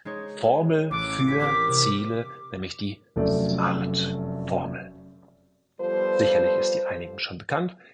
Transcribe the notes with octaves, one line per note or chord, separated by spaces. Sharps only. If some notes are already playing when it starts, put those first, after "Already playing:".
G#3 D#4 C#5
A1 A4 D6 F#6
E4 G4 C#5 B6
C4 G4 A#4 D6
C3
F1 F#2 A3 D5
F3 G3 B3 F4 A4 C5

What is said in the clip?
Formel für Ziele, nämlich die SMART-Formel. Sicherlich ist die einigen schon bekannt.